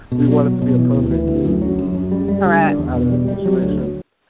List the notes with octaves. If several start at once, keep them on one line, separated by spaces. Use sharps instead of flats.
B2
F#3
F#3
B2
E3
D2
E3
D2
F#2
F#3
F#2
F#2
G3
G3
D3
D4
E2
B2
G3
G3
F#3
D2